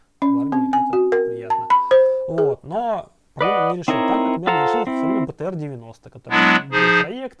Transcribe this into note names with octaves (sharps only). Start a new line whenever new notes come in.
C#4
C4
G#5
F#4
A#4
A5
B5
C5
G#4
B4 D5 D#5 F#5
C4 D#4 E4 A#4 C#5
F4 A4 C5 F#5 A#5
C4 E4
F#3 G#3 B3 D4 E4
F3 D#4 G#4 C5